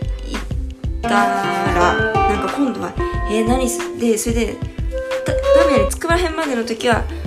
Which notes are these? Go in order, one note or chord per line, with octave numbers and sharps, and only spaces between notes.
A#3
C4
F3
D4
A3
G4
C4
F4
C5
C#5